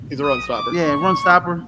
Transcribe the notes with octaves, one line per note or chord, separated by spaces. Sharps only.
D#6
D6
C#6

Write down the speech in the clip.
He's a run stopper. Yeah, run stopper.